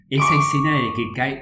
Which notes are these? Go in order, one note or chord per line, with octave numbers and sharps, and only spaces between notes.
C#6 D6 D7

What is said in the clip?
esa escena de que cae,